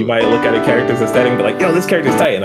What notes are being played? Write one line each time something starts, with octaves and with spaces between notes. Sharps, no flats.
D3 B3 D4 B4
B4
G4
E4
A2 A3 D4 A4
G4
G4
E4
D3 B3 D4 G4
D3 G3 D4
A2 E3 B3 D4 A4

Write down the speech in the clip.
you might look at a character's aesthetic and be like, "Yo, this character's tight," and